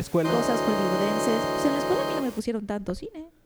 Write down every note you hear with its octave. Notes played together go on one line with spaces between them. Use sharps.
D2 E3 F#3 D#5 C6 G6